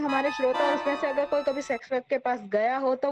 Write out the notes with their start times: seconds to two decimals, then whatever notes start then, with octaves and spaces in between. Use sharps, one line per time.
0.08 G#5 B5 D#6
0.25 A5 D#6
0.54 D#4 F4 D5 A5 B5 D6
0.85 F#4 D#6
1.04 A5
1.31 E6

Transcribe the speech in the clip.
हमारे श्रोता और उसमें से अगर कोई कभी सेक्स वर्क के पास गया हो तो